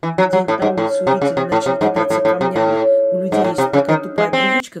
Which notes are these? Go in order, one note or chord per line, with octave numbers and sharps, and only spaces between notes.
E3
F#3
F#3
A2
G#2
A2
C3
C#3
C3
A2
C3
G#2
A2
A2
A2
C3
A2
G#2
A2
C3
C#3
D#3
G#3
C4